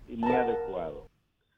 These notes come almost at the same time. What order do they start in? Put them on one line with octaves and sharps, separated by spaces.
A5 A#5 A#4 F#5